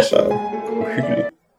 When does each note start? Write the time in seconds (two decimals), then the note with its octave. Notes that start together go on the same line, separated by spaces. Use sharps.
0.11 G#3
0.31 G#5
0.53 A3
0.67 A#3
0.81 E5
1.03 D5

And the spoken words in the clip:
ja. så uhyggelig.